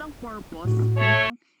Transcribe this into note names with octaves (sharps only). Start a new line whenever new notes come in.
A2 F#4
A3 C#5